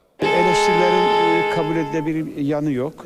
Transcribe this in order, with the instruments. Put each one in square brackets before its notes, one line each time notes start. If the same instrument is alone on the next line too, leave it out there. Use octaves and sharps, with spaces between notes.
[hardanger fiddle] G#3 A4